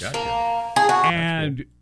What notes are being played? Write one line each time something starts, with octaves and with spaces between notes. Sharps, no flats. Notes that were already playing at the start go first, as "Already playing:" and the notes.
A#3
G#4
F#4